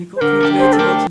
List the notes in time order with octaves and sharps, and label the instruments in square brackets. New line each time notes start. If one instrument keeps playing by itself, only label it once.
[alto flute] C5
[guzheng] D3 [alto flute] A#4
[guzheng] A3 D4 G4
[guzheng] D3 [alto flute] C5
[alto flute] A4
[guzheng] A3 D4 G4 [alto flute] A#4